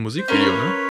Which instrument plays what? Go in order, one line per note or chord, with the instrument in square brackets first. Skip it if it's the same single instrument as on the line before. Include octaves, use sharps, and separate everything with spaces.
[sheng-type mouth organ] C5
[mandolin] C#4 F4 A#4 [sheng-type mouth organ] B4 C#5